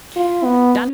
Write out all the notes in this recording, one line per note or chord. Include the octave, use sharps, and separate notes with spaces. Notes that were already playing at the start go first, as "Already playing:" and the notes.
F4
B3